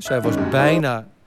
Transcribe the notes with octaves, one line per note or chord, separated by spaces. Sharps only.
E5 F#6
D3 D#3 G3 G#3 C#4 D4
F#1 F#2 A2 F#3 G4
G#3 D#4 G4 G#4 C5 D5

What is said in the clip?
Zij was bijna,